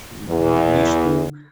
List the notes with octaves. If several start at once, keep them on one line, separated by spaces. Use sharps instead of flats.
E2